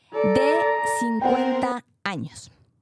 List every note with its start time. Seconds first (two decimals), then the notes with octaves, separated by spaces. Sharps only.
0.13 A4 D5 A#5
1.21 B3 C4 A#4 F#5 G5